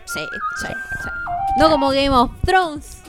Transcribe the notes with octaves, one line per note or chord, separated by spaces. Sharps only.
F6
G#6
D#6
F6
G6
G6
G6
F6
F5
G5
G#5
A#5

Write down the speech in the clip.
Sí, sí, sí. No como Game of Thrones.